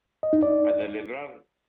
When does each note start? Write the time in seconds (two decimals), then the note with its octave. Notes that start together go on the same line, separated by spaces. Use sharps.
0.23 D#5
0.33 D#4
0.43 D5